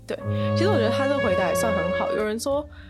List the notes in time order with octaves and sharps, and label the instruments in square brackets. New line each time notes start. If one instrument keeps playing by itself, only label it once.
[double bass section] G#2 [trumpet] C#5
[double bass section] F2